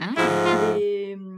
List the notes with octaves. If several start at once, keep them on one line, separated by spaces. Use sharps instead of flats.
G#2 F3 A3 E4
F4